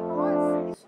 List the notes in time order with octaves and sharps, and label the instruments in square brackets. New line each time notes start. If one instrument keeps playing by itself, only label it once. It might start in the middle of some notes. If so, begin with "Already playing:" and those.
Already playing: [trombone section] F2 F3 A3
D4